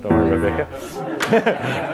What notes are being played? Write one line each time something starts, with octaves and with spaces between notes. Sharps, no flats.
E2